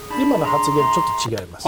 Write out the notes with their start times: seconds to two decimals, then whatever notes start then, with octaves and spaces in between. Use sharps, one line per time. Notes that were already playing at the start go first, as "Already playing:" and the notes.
Already playing: G#4
0.10 D4 A5 B5
0.44 G#4 A#5 C6
0.78 A3 A#5 C6